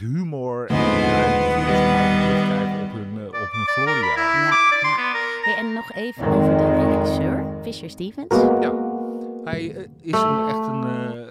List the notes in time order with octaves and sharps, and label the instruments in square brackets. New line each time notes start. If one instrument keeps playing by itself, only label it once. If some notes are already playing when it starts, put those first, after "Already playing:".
[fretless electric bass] D#1 D3 A3 [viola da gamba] F2 G#2 C5 [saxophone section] B3
[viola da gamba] D#3 G3
[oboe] D5
D6
D5
A#4
B5
E4
D6
D5
C6
B3
A#4
A#5
[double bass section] G#1 F2 D#3 G#3
[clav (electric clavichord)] G#3 A#3 B3 F#4 A#4
[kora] A3